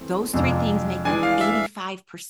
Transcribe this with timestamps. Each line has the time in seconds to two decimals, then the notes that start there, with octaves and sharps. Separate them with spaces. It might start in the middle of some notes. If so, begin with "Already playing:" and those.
Already playing: E3 A3 C4
0.34 F2 C3 G#3 D4 F4
1.05 E3 G#3 D4 G#5
1.23 F5
1.41 E5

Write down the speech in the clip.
Those three things make up 85%